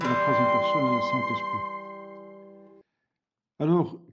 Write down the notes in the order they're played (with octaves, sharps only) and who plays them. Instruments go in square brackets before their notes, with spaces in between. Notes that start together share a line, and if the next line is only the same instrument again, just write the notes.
[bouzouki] E3 G3 [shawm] C6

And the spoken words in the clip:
et la troisième personne est le Saint-Esprit. Alors,